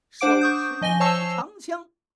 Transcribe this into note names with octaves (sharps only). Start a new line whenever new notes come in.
D4 C5 F#5 D6 D7
C#6 D#6 G6
F3 D#5 G#5 A#6 G7
C5 C#5 A5 C#6 E6 C7